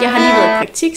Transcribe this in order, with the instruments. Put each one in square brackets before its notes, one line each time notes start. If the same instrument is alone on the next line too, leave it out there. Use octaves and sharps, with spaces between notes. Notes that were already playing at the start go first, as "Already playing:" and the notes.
Already playing: [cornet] B3
[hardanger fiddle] E4
[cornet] A3